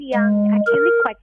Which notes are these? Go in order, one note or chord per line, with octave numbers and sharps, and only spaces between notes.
G#3
A#4